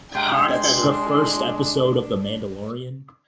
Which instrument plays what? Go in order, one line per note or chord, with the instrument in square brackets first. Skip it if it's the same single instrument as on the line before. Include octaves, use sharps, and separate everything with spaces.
[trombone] G#3 [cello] D4 [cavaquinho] G4 [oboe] C6